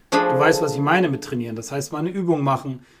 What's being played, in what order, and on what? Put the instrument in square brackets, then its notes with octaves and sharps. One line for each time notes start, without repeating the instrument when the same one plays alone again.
[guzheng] F3 A3 D4 G#4 B5